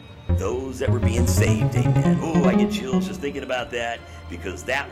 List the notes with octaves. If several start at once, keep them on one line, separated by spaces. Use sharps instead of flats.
F2
G#2
F#2
F2
F#2
G#2
A2
C#3
B2
C#3
C#3
F3
F3
F#3
G#3
F#3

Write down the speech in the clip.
those that were being saved. Amen. Oh, I get chills just thinking about that because that